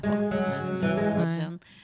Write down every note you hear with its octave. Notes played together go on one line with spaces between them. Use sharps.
G#3
F#3
E3
G#3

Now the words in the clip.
på. Nej, det blir det inte. Och sen,